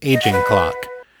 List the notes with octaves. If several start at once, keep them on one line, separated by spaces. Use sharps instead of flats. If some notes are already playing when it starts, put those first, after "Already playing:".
D#5
F#5
B4